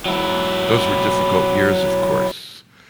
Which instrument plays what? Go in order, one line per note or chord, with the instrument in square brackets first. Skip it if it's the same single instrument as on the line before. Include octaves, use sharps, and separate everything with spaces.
[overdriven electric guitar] F#3 E4